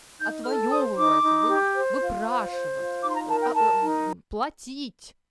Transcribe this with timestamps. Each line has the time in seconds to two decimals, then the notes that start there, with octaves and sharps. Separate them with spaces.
0.20 D#4 G6
0.45 A4 F6
0.71 C5 D#6
0.96 D#4 D6
1.23 D#4
1.48 G4
1.74 C5
2.00 F4
2.26 C5
2.51 C5
2.77 F4
3.03 D#4 D6
3.10 C6
3.16 A#5
3.28 A#4 A5
3.42 G5
3.54 A#4 A5
3.81 D#4